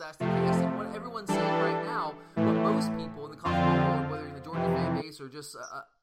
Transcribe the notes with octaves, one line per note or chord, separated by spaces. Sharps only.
F2 C3 F3 A3
E3 G3 D4 A4
A2 E3 A3
F2 D3 F3 C4 F4
F2 C3 E3